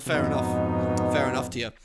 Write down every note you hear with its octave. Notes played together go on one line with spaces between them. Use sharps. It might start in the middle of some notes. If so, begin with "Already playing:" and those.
F2 G#2 B2 B3 D#4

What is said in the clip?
fair Mm-hmm. enough. Fair enough to you.